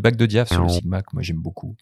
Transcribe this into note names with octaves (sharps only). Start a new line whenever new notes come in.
F2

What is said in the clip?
bague de diaph sur le Sigma, que moi j'aime beaucoup.